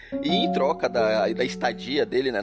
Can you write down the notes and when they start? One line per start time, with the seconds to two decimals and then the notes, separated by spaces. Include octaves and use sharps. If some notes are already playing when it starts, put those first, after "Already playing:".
0.12 C#4
0.29 F#3 F5
0.97 A4